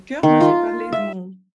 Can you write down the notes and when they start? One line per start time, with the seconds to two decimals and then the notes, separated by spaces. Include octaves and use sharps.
0.23 D#3
0.41 F4
0.92 E5